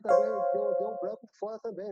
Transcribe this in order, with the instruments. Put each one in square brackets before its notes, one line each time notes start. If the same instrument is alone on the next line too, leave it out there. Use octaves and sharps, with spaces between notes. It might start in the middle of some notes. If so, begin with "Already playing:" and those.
[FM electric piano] C5 C#5 F5